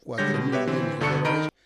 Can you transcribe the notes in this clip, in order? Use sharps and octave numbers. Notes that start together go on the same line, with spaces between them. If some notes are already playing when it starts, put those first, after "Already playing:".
D3 G3 G#3 C#5 G6 A#6
B2
G4 B4 C#5 E5
D3 E3 C4
G1 D3 D4 A4 C#6 C#7
D#3 D#5 A#5 B5 D7